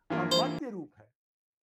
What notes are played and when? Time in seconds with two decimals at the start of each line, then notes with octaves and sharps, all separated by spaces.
0.10 G2 E3 A#3 F4 A#4
0.32 C5